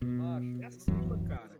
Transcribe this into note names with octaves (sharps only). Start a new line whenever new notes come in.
B2
D1 F#2 E3 F#3